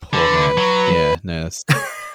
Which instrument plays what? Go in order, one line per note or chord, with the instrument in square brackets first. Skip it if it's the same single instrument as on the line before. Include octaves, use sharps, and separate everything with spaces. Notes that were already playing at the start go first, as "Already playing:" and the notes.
[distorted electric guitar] D3 [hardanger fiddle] B4
[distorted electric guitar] F#3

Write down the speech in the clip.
Poor man. Yeah, no, that's